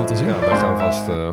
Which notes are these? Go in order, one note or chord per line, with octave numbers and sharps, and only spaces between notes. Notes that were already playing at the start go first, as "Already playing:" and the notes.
Already playing: B1 A2 F3
D5
G#1 G#2 G#3 C5
E5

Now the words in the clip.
het al zien. Ja, we gaan vast, eh,